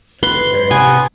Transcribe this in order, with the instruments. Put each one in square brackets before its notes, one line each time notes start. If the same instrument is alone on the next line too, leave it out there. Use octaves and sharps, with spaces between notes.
[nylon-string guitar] B4 [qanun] C6
[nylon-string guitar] C3 [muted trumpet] B3 [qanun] G#5